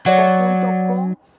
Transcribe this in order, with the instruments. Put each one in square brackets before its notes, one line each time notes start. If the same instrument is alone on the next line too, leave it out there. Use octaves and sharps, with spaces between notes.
[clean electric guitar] F#3 [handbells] C#5 D5 F#5